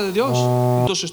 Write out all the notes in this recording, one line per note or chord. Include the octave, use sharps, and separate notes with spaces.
B2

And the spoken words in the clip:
de Dios, entonces